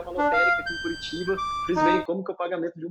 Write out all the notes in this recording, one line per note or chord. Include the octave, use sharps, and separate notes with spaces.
D4
F5
G6
D6
D#4